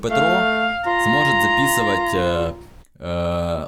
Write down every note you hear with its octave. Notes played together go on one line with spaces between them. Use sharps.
A3 F5
F4 A#5